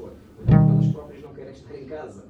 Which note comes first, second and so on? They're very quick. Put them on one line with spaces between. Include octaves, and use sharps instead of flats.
B2 D#3 G3